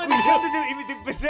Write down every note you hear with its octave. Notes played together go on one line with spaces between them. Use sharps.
A5 B5